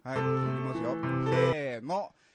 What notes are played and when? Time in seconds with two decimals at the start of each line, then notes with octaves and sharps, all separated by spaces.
0.15 C3 A4
0.45 A3
0.74 E3
1.03 C3
1.26 A4
1.32 C3 B4